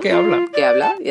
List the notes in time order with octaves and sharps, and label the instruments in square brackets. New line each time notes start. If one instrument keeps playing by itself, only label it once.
[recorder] F4
D5
A5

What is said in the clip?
que habla. que habla, y